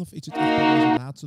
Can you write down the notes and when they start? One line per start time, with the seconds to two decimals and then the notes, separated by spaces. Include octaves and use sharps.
0.32 A#3 D#4 F#4